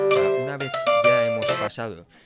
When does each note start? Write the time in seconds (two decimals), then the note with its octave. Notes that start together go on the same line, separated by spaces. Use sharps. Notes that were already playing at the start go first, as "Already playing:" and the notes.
Already playing: D3 G3
0.11 D5
0.15 C5 E5
0.60 F5
0.74 E5
0.87 D5 F5
1.04 D5 F5
1.42 D5
1.48 A2 F3 A3 C5 E5